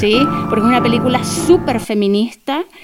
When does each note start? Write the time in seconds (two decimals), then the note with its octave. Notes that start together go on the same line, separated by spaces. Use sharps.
0.13 A1 G2 D3 F3 E6
0.28 D6
0.44 D6
0.60 E6
0.75 A1 G2 D3 F3 D6
1.37 A#1 A2 F3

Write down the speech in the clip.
Sí, porque es una película súper feminista